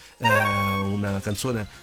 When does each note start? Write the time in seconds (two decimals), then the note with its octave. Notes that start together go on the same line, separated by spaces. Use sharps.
0.24 A#5
0.29 C5
0.35 C#5
0.40 G5
0.45 C#6